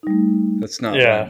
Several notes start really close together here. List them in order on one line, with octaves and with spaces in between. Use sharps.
D#4 G3 A3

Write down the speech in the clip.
That's not yeah.